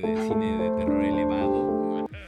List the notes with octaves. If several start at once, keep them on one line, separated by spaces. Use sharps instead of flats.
A3
A3
C5
D4
C5
G4
A3